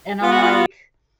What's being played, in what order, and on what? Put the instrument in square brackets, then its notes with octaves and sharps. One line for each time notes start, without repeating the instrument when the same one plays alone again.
[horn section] B3 [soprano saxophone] F4
[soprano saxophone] F#4
F4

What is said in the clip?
And I'm like,